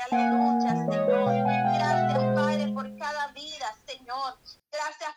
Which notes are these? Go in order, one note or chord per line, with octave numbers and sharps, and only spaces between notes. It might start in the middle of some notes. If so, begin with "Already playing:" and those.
A#3 F#5 G#5
A#3
A#3
E3
G#3 C#5 D#5
G#3 B4 C#5
B2 F5 G5
B2 F#5 G#5
G#3 F5 G5
B2
E5 F#5
G#3
C5
G#3